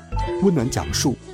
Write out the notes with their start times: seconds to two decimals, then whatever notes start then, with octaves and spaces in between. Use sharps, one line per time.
0.12 G1 B4 A5
0.27 D#3 F4 D5
0.69 B2
0.89 F#2 C#3